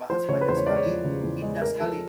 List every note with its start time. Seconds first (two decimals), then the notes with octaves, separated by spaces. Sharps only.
0.10 F3 C5
0.29 C#3 C#5
0.41 B4
0.49 E2 C5
0.57 C#5
0.67 G#3 D5
0.76 C#5
0.86 F3
1.04 C#3
1.23 E2
1.42 G#3
1.61 G#3 A#4
1.80 F3 A4